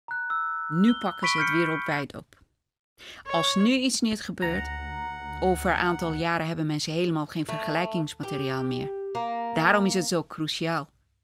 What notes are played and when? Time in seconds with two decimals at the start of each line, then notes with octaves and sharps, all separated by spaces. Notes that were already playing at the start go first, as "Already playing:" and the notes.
0.08 A#5 F#6
0.30 E6
0.88 G7
1.23 B5 C#6 B6 D7 D#7 G7
1.38 F6 G6 C#7
3.26 C#5
4.42 D2 F#5 A#5
7.48 A3
8.23 G4
9.15 A#3